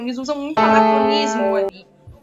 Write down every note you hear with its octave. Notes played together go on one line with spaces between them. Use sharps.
A3 G#4 A4
G3